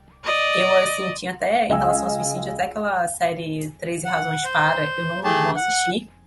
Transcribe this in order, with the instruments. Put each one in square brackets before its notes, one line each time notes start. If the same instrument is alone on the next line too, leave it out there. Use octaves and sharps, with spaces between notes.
[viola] D5 D#5
[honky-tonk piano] C#2 D#5 F5 G5 G#5 E6
[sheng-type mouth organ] F#5
C5
A3 G4 G#4 A5
F#5